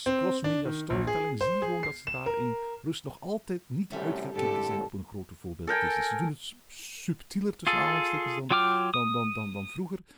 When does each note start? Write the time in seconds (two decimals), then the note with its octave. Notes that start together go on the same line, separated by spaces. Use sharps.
0.06 C4
0.44 D4
0.65 D#3
0.90 A#1
1.07 G#4
1.41 C5
1.62 G#4
1.83 C7
2.07 E7
2.26 A#4
3.92 F#2 A2 C3 G3 A3
4.33 C2 G#2 D3 G4 A4 A5
5.67 A4 A#4 G5 G#5
7.67 F4 G#4 A4
8.51 F#3 F4 G5 D6 F6
8.94 D#6